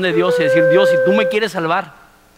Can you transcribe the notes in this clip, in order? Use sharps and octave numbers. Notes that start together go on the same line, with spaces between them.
A4
B4
C5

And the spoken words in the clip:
de Dios y decir, Dios, si tú me quieres salvar